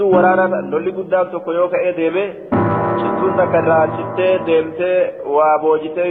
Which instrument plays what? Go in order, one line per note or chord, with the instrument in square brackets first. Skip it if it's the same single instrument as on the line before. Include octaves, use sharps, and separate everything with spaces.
[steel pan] C#3 G3 D#4 F4
[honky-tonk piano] A1 G2 A#2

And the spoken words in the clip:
ورانا لولي قدام تكويوك إيه ديمي شفتون تكرا شفتي ديمتي وابوجتي